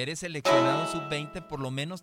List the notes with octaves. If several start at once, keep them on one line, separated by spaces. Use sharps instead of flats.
F#3 G#3 A3 E4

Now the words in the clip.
eres seleccionado sub-20, por lo menos